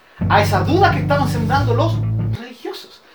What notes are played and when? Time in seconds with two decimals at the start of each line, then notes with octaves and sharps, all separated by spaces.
0.21 G1 G2 D3 F3 A3
0.32 E3 G3
0.43 E3 G3
0.54 E3 G3
0.90 D3 F3
1.59 A1 A2
1.93 D3 F3
2.03 E3
2.19 D3 F3